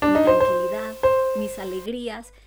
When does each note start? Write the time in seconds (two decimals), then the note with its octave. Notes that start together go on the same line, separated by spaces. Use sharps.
0.02 D4
0.15 D#4
0.27 C5
0.40 C5
1.03 C5